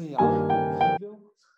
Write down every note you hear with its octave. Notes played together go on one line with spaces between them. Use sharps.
G2 D#3 A#3 G#5
G5
G5